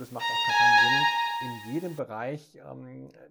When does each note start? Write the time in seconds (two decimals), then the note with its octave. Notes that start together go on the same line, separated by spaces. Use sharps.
0.21 A#5
0.49 G#5
0.77 A#5